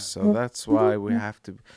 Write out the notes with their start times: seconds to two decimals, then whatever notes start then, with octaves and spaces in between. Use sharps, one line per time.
0.22 G#3
0.70 D4
0.80 F#4
1.08 A#3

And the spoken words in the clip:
So that's why we have to